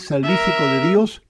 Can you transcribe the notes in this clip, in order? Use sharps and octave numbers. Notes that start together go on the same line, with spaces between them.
A#4 E5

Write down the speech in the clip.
salvífico de Dios